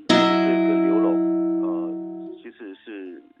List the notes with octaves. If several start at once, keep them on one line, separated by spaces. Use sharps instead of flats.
F#3 E4 D#5